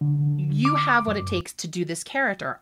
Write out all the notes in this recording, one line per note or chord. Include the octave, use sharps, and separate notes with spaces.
D3
D6
F#2